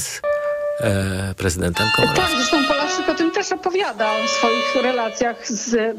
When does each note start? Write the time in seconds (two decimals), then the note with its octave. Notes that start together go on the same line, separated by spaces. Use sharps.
0.24 D5
1.74 A5 F6
2.16 D#5 F5
2.81 F#4
3.99 C#5 D5